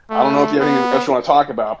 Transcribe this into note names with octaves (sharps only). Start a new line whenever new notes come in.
A3
B3